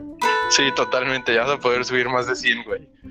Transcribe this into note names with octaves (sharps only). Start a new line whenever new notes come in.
A4 B4 B5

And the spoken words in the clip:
Sí, totalmente. Ya vas a poder subir más de 100, güey.